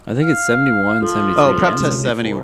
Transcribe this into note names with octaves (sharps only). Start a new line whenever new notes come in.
F5
F3 F4 A4
C3 G#3 C#4